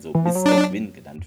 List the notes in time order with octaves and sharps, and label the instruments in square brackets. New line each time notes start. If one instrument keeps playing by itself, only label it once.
[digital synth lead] E3
F3
F#3
[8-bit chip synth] D4